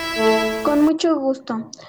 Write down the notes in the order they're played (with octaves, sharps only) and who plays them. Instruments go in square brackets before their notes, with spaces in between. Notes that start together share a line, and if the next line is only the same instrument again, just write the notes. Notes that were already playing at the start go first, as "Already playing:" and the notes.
Already playing: [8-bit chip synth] E4 E5
[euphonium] A3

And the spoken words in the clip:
Con mucho gusto,